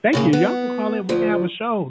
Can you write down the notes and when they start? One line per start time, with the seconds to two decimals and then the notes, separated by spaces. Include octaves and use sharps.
0.13 A2 C#3 A#3
0.33 B3
1.09 D2 F3